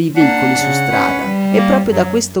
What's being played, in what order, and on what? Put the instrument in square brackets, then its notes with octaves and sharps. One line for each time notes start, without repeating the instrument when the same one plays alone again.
[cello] A#3 D4 [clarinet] F#5
[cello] C#3
C#4 B4
G3
[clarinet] A#3
[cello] F#2 [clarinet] F#3